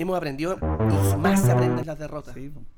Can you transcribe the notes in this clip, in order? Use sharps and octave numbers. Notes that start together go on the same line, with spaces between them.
D#2
A2
G2
G3
B2